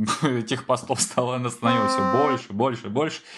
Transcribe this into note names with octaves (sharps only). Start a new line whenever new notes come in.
C4